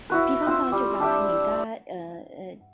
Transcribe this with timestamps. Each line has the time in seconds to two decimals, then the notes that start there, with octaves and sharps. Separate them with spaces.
0.10 E4 F#4 B4
0.46 C4 F4 C5 E6
0.72 G3
1.00 D4 G4 E5 G5